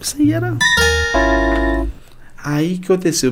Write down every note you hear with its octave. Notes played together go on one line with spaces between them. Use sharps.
A#2
B5 A6 A#6
D#2 A#4 G#5
G#1 C#4 E4 F4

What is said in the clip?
Isso aí era. Aí o que aconteceu?